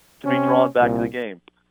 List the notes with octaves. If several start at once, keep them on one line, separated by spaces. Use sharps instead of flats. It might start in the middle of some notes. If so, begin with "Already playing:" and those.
C3 C4 C#4
C2 A#2